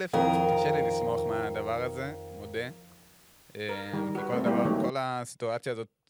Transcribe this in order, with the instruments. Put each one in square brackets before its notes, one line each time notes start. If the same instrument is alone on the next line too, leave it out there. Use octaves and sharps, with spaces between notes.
[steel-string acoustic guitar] F2 D#3 A#4
[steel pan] A#4
D#3 G3
F#4 B4
A3 C4
G3 A#3 B3 E4 G4
D#3 F#3 A3 C#5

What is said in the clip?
קשה, לי, לשמוח מהדבר הזה, מודה. כי כל הדבר, כל הסיטואציה הזאת